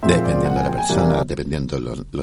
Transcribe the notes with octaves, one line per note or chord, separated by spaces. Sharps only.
A#2 F3 G#3 C4 E5
D5
F#5
G#5
G5
G#5
C3 E3 G3 A#3 D4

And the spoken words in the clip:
Dependiendo de la persona, dependiendo de